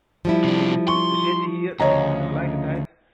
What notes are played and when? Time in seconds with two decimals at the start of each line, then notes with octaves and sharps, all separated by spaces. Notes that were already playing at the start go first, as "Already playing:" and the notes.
0.25 F3 G3 E4
0.44 C3 D4
0.88 C6 C#6
1.80 D2 C#3 F3 C#5 D#5 A#5